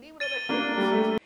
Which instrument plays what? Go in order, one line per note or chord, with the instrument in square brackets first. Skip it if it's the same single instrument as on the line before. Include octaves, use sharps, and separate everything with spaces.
[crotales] A6 D#7 G7
[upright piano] A#3 D4
G3 A#3
A3